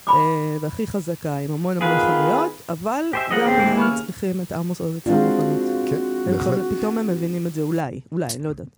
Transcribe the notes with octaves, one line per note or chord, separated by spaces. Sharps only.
B5 D6
D#3 B3 F4 G#4 B4
G4 C5 D#5 E5 G#5
C#3 F3 A#3 B3 D#5 F#5
A1 D2 C4 G4
D#2 A#3 E4
B3 G#5 C#6 F6
C#3
G#3 C4 D4 F4 F#4